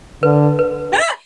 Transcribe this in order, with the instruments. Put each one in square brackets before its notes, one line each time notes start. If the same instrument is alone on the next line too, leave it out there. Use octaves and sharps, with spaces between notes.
[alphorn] D3 [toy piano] B4
[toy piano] B4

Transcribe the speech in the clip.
live.